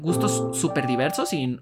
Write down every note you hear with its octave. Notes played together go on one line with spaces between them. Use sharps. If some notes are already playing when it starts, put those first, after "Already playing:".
A#2 C4 G4 A4
D5 G5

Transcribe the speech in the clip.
gustos súper diversos y